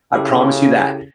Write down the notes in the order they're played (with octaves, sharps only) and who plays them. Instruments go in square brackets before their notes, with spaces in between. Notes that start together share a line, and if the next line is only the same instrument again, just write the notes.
[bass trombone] C#3 [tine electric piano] E4 G4 A4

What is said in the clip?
I promise you that.